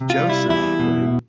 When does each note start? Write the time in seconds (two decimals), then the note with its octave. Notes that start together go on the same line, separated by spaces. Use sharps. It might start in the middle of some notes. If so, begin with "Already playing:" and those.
Already playing: C3
0.10 F4
0.19 G3
0.30 E4
0.49 E2 E4
0.80 B2